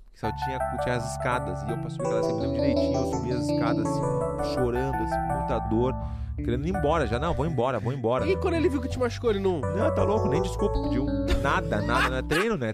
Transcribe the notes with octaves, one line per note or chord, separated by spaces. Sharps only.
C#2 F#5 A5
F#5 A5
C#2 E5 G5
D5 F#5
C#2
E5
C#3 D5 F#5
E3 E5 G5
C#5
E3 G4 B4
E4 G4
E2 C#4
D4
E3 C#4 E4
E4 G4
C#3 F#4 A4
D4
E3 D4
C#4 E4
C#3 A4 C#5
B4 D5
C#2 C#5 E5
D5 F#5
B1 D5 F#5
F#5 A5
E3 F#5 A5
E5 G5
B1 D5 F#5
A2
D2
D3
D2 D5 F#5
D2
B2
B2
E2 B4 D5
B2
G1
G1
F#2 B4 D5
C#5 E5
G1 A4 C#5
F#4 A4
A1 G4 B4
A4 C#5
A1 C#4
D4
G2 C#4
E3
B1 D4